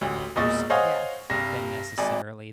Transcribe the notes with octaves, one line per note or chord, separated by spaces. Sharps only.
A1 D2
E1 E2 A#2 D#5 C#6 A6
C5 C#5 D#5 F5 F#5 G#5
C2 G2 A#6
G#1 D5 G#5